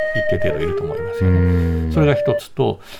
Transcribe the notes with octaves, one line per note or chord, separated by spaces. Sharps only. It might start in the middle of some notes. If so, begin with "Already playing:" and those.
Already playing: D#5
D#5
A4
G#4
G4
G#4
A4
A#4
C#5
D5